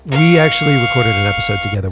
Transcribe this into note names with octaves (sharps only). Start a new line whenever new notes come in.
F5 C#6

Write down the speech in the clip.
We actually recorded an episode together.